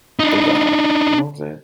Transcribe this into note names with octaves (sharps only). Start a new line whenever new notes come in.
D4 D#4